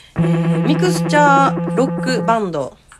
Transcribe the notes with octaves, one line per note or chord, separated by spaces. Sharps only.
E3 F3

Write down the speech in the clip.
えー、ミクスチャーロックバンド